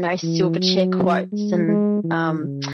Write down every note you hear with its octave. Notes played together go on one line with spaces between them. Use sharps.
E3
F#3
G#3
G#3
E3
C#3